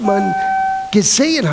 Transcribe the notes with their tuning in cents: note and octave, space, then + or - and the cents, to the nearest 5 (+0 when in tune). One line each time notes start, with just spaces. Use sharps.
G5 -35